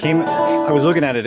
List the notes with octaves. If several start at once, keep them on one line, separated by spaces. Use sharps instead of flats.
E3
B3
D4
E4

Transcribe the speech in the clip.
Came. I was looking at it.